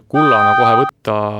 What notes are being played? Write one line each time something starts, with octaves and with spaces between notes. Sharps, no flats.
G5 D#6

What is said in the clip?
kullana kohe võtta